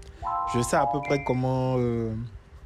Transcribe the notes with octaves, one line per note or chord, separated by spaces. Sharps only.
F5 G5 A5 B5 C6 E6
D5 F5 G#5 B5
C7 D7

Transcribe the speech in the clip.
Je sais à peu près comment euh,